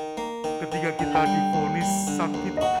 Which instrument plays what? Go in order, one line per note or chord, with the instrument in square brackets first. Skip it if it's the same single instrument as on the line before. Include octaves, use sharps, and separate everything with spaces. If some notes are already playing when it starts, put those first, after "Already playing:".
Already playing: [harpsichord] D#3
A#3
D#3
D#3
[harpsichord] D3 [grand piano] G5
[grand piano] G5
[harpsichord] G3
D#2
G3
D3
D#2
[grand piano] D#5
[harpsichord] F#4 [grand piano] F#5